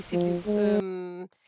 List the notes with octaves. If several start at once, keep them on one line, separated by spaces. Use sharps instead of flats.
F3
G#3